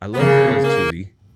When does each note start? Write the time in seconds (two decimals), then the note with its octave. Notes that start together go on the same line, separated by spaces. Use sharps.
0.14 B3
0.19 C#3 A#3
0.65 A#3